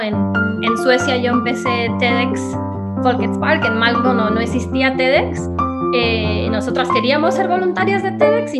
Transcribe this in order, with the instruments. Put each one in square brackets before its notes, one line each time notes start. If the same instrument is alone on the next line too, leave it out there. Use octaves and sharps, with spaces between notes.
[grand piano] G2
A3 F6
F3
D6
F4
G2 F6
A3
D6
F3
G2 C6
G2
C4
G3
G2
G2
C4
G3
G2
G2 F6
C4
D6
G3
F2
F2
C4
F3
F2
F2
C4 D6
F3
F2
F2
C4
F3
A2 C6
A2
C5
D4
G3
A2
A2
D4 D5